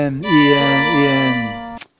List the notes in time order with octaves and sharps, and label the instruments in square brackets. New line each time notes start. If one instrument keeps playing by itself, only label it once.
[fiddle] D5 B5
[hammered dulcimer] A#3